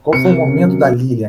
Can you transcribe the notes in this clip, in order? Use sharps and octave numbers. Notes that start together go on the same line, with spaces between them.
C3 C#7
A#3
C#4
F#3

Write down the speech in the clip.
Qual foi o momento da Lília?